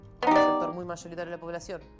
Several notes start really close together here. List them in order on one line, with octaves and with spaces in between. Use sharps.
B3 D#4 G4 D5